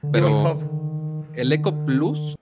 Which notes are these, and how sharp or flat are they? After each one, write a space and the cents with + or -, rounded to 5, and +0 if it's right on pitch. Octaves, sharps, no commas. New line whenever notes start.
D3 -15
D#3 -10
D3 +45